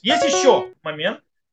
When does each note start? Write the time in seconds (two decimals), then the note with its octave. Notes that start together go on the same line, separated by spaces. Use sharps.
0.10 F5
0.22 C#5
0.33 F#4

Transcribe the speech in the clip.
Есть еще момент,